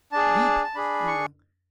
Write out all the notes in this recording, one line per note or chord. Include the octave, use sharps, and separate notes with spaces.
D4 G#4 A5
A5
D4 G#4 B5
C#6